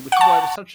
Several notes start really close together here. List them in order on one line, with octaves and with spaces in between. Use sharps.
F#5 C#6 A5